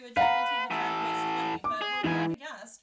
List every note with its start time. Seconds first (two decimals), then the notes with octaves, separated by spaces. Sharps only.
0.17 B4 F5 F#5 A#5
0.71 E3 A4
1.64 D6
1.81 G#4
2.04 G#2 E3 E4 G#5